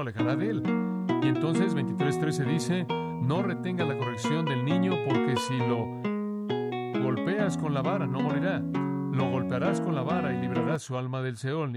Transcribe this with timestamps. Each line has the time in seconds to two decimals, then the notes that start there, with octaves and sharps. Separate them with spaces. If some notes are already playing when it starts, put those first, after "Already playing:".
0.19 B2 D#4
0.65 F#3 A#3
1.09 B2 E4
1.22 D#4
1.35 E4
1.54 F#3 A#3
2.00 E2 F#4
2.44 B2 A#3
2.89 E2 A#4
3.35 B2 A#3
3.79 A#2 G#4
4.02 B4
4.24 A#3 B4
4.47 B4
4.70 A#2 C#4
4.91 G#4
5.10 E4
5.14 A#3 F#4
5.36 B4
5.59 B2 A#4
6.04 G#3
6.49 B2 G#4
6.72 F#4
6.94 G#3 E4
7.17 C#4
7.39 E2 C#4
7.85 C#3 F#3
8.19 B3
8.29 E2 C#4
8.74 C#3 F#3
9.19 F#2 C#4
9.65 E3 A#3
10.09 F#2 B3
10.55 E3 A#3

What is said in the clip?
alejará de él. Y entonces 23.13 dice, no retenga la corrección del niño porque si lo golpeas con la vara no morirá. Lo golpearás con la vara y librarás su alma del Seol.